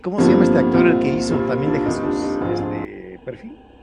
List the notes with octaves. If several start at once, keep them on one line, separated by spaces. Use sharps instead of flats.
G1 F2 D3 F3 G3 A#3
C2 A#2 F3
A#1 A#2 F3 G3 A#3
G3 A#3
D4 F4
F1 D#2 D#3 D#4 G4
D4 F4
D#4 G4
A#1 G#2 F3 F4 G#4
D4 F4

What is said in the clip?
¿Cómo se llama este actor el que hizo también de Jesús? Este perfil.